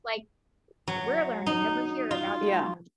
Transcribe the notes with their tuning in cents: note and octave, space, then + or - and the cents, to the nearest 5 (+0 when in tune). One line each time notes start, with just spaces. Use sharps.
F#3 -5
D#4 -15
F4 -5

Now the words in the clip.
Like we're learning over here about yeah.